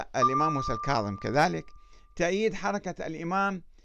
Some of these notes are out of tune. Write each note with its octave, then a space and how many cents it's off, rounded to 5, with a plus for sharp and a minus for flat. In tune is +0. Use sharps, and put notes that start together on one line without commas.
D6 +20